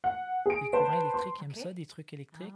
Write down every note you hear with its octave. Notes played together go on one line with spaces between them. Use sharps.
F#5
G#4 D7
B4 C5 A5
C6